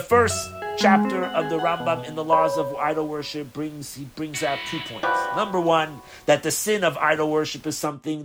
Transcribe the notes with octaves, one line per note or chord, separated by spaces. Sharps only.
F#2
E5
G#4
G#3
C4
F#5
G#4
F#5
B2
C#5 B5
E4 F#4
F3 G3 F#4 B4